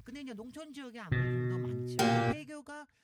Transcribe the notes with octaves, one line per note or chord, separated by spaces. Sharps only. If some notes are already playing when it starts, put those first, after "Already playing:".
B2
A#2 A#3 G4